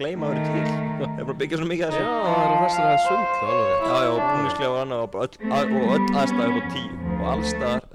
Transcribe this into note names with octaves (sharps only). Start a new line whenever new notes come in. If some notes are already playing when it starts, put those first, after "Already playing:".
D#3 A3
D#4
F3
F5
C5
C#5
E4
D4
A3 C4
G3 B3
B3 C#4
F2
D2 F3
A3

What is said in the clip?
gleyma að vera til. Þeir eru búin að byggja svo mikið að já, þessu það er á þessari hæð sundlu alveg rétt. Já, já, og og annað og, bara öll, að, aðstæði upp á tíu. Og allstaðar,